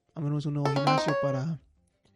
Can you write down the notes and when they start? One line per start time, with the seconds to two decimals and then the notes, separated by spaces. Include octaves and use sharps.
0.65 A4
0.76 C#4
0.87 C4
0.98 D#4
1.08 C#5